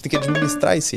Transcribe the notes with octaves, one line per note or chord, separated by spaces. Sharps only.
D5
C#5
D4
C#5
D4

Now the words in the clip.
tem que administrar esse